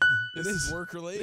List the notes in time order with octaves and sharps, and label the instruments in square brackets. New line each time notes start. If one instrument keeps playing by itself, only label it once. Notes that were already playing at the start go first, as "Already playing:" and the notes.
[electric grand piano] F#6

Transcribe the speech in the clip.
This is work related.